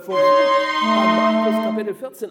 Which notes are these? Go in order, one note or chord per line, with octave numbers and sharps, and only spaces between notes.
D#4 C#5 C6
A3